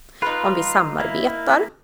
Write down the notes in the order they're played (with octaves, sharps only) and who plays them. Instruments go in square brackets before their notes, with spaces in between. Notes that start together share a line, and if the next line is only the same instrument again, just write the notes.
[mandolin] D#4 B4 [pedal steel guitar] F4
[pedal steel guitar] A#3 E4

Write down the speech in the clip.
Om vi samarbetar,